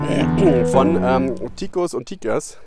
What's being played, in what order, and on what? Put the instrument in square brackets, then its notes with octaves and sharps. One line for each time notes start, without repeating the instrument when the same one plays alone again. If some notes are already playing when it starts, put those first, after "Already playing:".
Already playing: [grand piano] D3
E2
B3
F#2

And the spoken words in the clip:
von ähm, Tikos und Tikas.